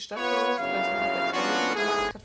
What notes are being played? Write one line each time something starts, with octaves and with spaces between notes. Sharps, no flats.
B3 F4 B4 C#5
G1 F#2 C#3 E4 F5
F3 B3 C#4 D4 F4 F#4
G1 G#2 A3 E4 G#4